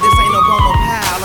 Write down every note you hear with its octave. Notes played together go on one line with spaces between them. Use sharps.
C#6
D6
D#6
C#6
C6
B5
A#5